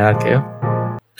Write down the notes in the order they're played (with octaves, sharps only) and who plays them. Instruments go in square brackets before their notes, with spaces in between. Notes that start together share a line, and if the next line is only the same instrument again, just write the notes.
[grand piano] A#2 F3 G#3
A#2 F3 G#3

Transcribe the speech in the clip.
edad que yo.